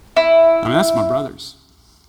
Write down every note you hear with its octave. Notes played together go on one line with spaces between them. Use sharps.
E4